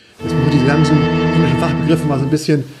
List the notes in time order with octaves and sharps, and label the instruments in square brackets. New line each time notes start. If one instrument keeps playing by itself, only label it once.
[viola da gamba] E2 D#3 A4